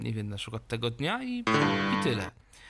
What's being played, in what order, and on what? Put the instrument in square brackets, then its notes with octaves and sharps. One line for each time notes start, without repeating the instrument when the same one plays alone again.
[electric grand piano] A2
D3
G2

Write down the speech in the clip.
nie wiem, na przykład tego dnia i, i tyle.